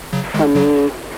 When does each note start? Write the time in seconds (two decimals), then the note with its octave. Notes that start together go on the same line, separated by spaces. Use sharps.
0.13 C#3 F#3
0.34 D#3 G#3
0.55 C#3 F#3